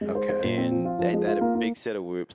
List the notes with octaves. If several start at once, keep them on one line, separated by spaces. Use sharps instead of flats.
G#3
C5
C5
A#2
C4
F3
F4
F3
G#3
F4
A#3
A#3